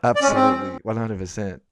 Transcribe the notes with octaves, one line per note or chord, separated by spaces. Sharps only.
D5
C#4
G#3
C4